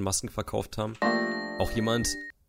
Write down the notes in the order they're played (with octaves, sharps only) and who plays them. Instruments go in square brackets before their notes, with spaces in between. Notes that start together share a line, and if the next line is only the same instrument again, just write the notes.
[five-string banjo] F3 A3 [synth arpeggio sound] A#3 F4 [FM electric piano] D4 G4 [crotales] A#6